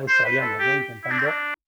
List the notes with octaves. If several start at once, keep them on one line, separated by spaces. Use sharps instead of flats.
C5
B4
A4
G4
E4
D4
C4
D4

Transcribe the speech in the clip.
australianos, ¿no? intentando